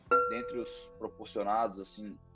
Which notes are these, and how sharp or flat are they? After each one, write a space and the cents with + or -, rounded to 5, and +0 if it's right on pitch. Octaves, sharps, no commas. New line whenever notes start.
B4 -15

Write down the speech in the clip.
dentre os proporcionados assim,